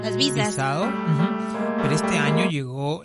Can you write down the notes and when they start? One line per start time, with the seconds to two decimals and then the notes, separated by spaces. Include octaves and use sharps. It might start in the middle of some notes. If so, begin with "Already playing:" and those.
Already playing: F#3 G#3
0.82 G3 A3
1.18 G3 A3
1.54 G#3 A#3
1.78 G3 A3
2.03 G3 A3
2.27 G#3 A#3